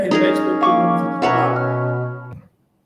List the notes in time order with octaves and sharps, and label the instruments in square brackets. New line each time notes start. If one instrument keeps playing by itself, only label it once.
[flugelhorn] C#4 [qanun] D#4 G#4 A#4
[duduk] A#3 [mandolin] F5 C#6 D6
[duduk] B2 [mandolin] A#4 F#5 [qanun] B4 C#5 E5
[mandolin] F6